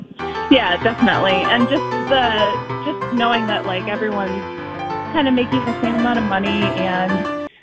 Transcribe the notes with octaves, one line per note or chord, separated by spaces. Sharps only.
E2 G4 G5
E2 A4 A5
E2
E2
C3
F5
E2 G5
C3 A4 A5
E2 G4 G5
B2 D5 D6
B2 C5 C6
B2 B4 B5
B3 A4 A5
E2 G4 G5
E2 A4 A5
F1 B4 B5
C3
C3
G3
C2 C5 C6
G3 B4 B5
B1 A4 A5
B2 E4 E5
B1
A3
B3 C4 C5
F2 B4
F2 B4
F2
G1
F3 G5
G1 A4 A5
A3
F2
G1
C3 B4 B5
G1 F4 F5
D2 E4 E5
E5
D2 D4 D5
E1 B4
E1
F2 E4 E5
C3 E4 E5
F2 E4 E5
E3
F2 D4 D5
D4 D5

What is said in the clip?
Yeah, definitely. And just the just knowing that like everyone's kind of making the same amount of money and